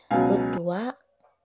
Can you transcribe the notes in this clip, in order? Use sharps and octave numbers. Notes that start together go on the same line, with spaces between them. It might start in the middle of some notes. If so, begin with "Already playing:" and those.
C#2 B2 F#3 F5 G#5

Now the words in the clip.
Ruth 2